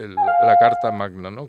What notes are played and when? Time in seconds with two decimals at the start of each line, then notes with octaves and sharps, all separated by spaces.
0.17 G#5
0.22 G5
0.27 F5